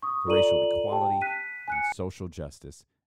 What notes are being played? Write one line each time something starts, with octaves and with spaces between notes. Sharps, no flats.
C#6 D#6
F4 A4 D5 A#5 D#7 F#7
G4 G5 A5
F#6 B6 D#7
G#5 F#6 C#7